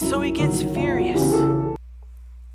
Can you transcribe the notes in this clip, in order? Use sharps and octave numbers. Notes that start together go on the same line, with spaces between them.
F#2 E4
D#3 F#3
E2 F4
F#4
C#3 E3 G4
A4